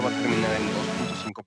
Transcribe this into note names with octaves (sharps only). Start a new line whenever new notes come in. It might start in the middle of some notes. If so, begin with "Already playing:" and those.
Already playing: A2 A3 C#4 F#5
E2 C#3 F#3 A3
F#2 E6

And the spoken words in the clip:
va a terminar en 2.5